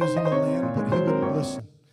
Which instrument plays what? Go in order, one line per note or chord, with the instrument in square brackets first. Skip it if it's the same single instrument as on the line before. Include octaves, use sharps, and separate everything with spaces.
[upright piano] D#3 C5
D#3 D#5
C5
C3 C#5
C4
A#2
G#3
F#3 C5
C4 A#4
A#1 C#5